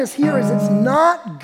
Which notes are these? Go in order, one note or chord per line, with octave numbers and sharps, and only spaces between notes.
D3 G3 G#3